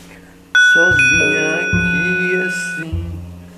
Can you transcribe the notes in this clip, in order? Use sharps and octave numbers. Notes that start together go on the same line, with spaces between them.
F#6
D#7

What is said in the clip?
sozinha aqui assim